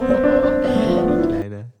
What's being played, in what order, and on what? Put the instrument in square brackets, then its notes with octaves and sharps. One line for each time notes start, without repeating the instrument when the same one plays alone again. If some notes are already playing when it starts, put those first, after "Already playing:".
Already playing: [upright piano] B3 C4
C4
D4
C4
D4
B3
A3
F3
B3
D4
E4